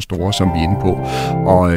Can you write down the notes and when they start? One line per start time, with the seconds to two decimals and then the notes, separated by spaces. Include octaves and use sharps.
0.18 G3 E5
0.27 F5
0.36 G5
0.45 C2 A5
0.61 A5
0.71 C3 G5
0.85 G5
0.91 F5
0.98 C2 G5
1.11 A4
1.24 E3 F5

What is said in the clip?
store, som vi er inde på. Og